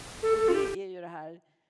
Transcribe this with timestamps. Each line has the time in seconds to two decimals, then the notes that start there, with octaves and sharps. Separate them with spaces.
0.23 A4
0.38 A4
0.48 F4
0.53 G4